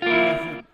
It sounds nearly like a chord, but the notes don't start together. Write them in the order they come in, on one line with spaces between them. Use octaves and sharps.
F4 A#3 E4